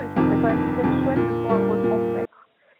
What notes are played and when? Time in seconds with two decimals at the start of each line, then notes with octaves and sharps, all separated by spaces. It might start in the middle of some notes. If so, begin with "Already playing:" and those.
Already playing: G1
0.16 F2 C3 D#3
0.49 G1
0.84 F2 C3 D#3
1.16 A#2
1.49 G3 A#3
1.84 A#2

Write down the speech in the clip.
et ça serait quand même peut-être chouette de pouvoir le retransmettre.